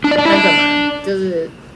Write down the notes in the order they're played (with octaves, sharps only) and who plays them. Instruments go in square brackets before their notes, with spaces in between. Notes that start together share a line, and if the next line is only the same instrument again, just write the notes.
[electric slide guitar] D4
D5
D4
E4
D4